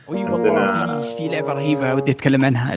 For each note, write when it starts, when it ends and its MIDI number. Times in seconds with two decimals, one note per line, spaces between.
0.13 1.89 46
0.13 1.11 58
1.23 2.17 49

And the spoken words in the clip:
اي والله عندنا- في في لعبة رهيبة ودي أتكلم عنها.